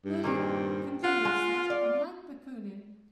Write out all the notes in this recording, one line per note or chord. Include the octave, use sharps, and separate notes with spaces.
G2
A#2 D#3 C4
F4 F#5
G#3
D5